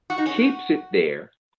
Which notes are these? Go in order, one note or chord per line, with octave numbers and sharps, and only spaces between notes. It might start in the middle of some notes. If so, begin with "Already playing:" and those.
F#4
D#4
C#4
F#4